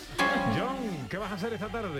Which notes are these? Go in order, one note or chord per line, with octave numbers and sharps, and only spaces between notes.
F3 G3 C#4 F4 G#5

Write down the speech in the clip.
John, ¿qué vas a hacer esta tarde?